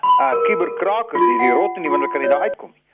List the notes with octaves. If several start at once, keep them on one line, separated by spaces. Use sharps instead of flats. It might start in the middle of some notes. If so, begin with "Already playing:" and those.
B5
A#4
A4
F4
F#5
F4
C#5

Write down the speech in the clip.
uh kuberkrakers, die, die rot en die wanneer kan hy daar uitkom nie.